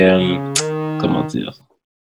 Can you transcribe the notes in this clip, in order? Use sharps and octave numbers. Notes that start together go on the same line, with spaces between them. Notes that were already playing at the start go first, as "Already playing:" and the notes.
C#3
D#3